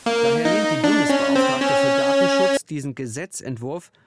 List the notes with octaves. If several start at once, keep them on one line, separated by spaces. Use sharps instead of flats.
A#3
D#4
D4
C#4
C4
C#4